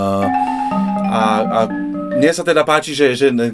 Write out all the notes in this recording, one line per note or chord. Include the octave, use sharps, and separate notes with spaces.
C4 F#5
G#5
C4 A5
G#5
G3 A5
G#5
G3
G5
A#3 G5
F#3
D4
F#3
D5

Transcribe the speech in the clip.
A, a mne sa teda páči, že, že